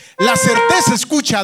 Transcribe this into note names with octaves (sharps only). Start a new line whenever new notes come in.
C5
A#4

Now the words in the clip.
la certeza, escucha,